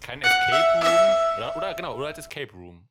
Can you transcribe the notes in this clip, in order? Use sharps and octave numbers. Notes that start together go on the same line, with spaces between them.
F#5
E5
E5